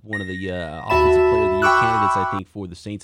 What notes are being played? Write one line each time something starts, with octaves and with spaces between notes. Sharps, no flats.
A#6
D#2 F#4 E5 A5 B5 E7
G5 B5 C#6 D6 E6 F#6